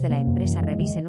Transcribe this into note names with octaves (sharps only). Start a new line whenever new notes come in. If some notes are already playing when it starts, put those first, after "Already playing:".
Already playing: C3
A#3
F#2
E3
G#3
D#3